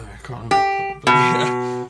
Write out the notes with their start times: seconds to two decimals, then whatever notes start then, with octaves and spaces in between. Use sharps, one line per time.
0.51 G4
1.07 B2